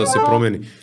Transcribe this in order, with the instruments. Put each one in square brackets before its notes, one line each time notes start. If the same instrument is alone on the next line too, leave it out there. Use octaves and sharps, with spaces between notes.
[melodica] C#5
C4
C5
A4
D4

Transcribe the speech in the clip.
da se promeni.